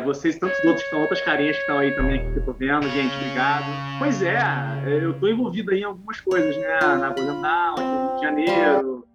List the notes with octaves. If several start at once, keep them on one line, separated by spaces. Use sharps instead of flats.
C#5
D#1
C#3 C#5
C#5
F4
B5
C4
G3 F4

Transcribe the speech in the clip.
vocês, tantos outros que estão, outras carinhas que estão aí também aqui que eu estou vendo. Gente, obrigado. Pois é, eu estou envolvido aí em algumas coisas, né? Na Golden Dawn, aqui no Rio de Janeiro.